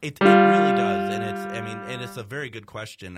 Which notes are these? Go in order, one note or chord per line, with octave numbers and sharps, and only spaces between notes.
G3 F4